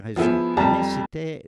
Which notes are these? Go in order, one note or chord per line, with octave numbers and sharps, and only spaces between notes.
F3 B3 E4 G#4
F2 G3 A5 A#5